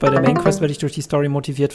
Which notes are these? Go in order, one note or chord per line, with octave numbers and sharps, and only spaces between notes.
A4
E3
B3
F4
G3